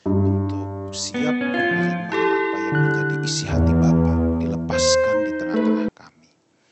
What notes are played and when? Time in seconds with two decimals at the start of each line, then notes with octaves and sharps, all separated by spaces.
0.06 G2
1.14 B3
1.41 C#4
1.54 F4
1.71 F3
2.12 E4 G4 A4
2.72 D3 F#6
3.50 E2
4.72 C5
5.12 D#4
5.54 A3 B4